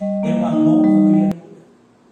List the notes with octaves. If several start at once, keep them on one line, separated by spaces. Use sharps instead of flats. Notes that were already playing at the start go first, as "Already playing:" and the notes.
Already playing: G3 D#5
A#3
D#4
G3
G3